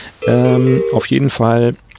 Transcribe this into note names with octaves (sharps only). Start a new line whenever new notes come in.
A4 B4
G4 A4
G#4 A#4